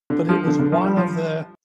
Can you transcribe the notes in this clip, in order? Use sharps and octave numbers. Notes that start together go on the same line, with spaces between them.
D3
F3
D3
D3
F3
G3
F3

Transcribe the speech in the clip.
but it was one of the